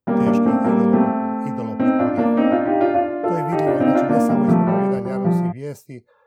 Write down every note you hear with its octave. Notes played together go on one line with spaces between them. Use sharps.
G3 A#3
A#3 D4
A3 C4
G3 A#3
A3 C4
C4 D#4
D4 F4
A#3 D4
C4 D#4
D4 F4
D#4 G4
D4 F4
D4 F4
F4 A4
D#4 G4
D4 F4
C4 D#4
D4 F4
A#3 D4
G3 A#3
F3 A3
G3
G3
F3